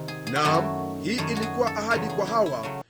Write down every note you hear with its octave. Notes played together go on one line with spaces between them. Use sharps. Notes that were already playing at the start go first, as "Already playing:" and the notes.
Already playing: C3 D#3
G#4
G#4
F#4
F#2 D#3 A3 E4
F#4
F#2 D#3 A3 G#4
F#4
G#4
A4
E2 C#3 F#3 A3 G#4
G#4
E4
E4
C#3 F#3 A3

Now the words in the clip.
Naam hii ilikuwa ahadi kwa hawa